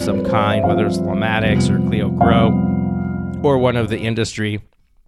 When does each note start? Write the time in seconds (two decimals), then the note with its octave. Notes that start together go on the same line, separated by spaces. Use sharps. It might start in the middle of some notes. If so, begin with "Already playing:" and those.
Already playing: G2 F3 C4 D5
0.12 B4
0.25 C5
0.38 D5
0.51 E5
0.64 G2 F3 C4 F5
1.43 F2 C3 G3 B3
2.21 F2 C3 G3 B3 F5